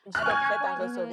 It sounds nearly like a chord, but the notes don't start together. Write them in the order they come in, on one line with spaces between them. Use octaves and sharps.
F#6 F6 C#6 G#5 G#6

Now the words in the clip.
avec un point de vue.